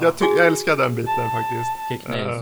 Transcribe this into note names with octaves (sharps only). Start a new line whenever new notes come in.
F#4 G#4 G#5
A5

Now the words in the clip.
jag, jag älskar den biten faktiskt. Kick nails uh.